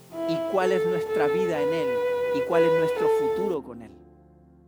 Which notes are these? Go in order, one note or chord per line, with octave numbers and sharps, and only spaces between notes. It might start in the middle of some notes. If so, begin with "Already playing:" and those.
E4
A4
A4
B4
B4
A4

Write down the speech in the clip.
y cuál es nuestra vida en Él y cuál es nuestro futuro con Él.